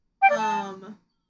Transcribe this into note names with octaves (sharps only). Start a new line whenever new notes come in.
G5
D5
A5